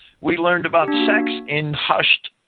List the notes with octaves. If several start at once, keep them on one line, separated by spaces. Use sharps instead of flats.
G4
D4
A#3
F#4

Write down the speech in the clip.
we learned about sex in hushed